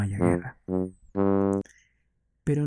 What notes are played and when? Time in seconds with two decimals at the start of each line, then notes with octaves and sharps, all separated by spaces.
0.20 F2
0.68 F#2
1.16 G2